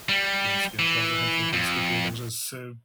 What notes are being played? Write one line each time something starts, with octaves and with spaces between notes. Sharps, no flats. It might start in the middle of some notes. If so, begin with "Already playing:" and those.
G3
E3
F2